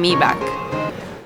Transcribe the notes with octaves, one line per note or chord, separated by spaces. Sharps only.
C3 F3 G#3 C#4 A#4 C#5
G#4 C5
D#3 G#3 G#4 C5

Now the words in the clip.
me back.